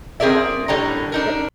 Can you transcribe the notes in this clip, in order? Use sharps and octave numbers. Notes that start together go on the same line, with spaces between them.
C4 G#4 A#4 D5 E5
A2 D3 G3 C#5 A#5
D4 D#4 A#4